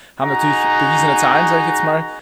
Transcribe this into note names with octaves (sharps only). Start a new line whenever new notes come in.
D#4 F#4 G#4 A#5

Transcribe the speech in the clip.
haben natürlich bewiesene Zahlen, sage ich jetzt mal,